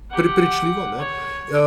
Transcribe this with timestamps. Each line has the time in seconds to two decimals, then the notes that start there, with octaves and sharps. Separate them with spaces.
0.11 G4 F#5
0.99 C#5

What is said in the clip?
prepričljivo. Ne.